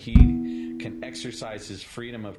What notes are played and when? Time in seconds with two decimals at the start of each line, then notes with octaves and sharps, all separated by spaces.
0.15 B3 E4